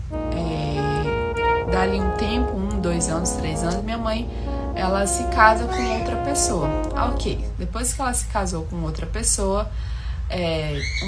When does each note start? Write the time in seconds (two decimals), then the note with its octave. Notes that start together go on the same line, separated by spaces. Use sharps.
0.10 A#1 A#2 G#3 D#4
0.41 F4
0.72 G#4
1.03 A#4
1.33 A#1 G#2 D#3 A#4
1.65 A#4
1.96 G#4
2.57 C#2 C#3 G#3
2.88 B3
3.19 B3
3.50 A#3
3.81 B1 A#2 G#3
4.42 C#4
4.73 F4
5.04 C#2 B2 F#3 F4
5.66 F#4
5.96 F4
6.28 A#1 G#2 F3 G#3
6.58 D#4
6.89 C#4